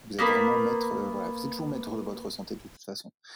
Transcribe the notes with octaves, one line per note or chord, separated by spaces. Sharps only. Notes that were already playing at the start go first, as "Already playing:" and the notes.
A#3 B3 A#4 B5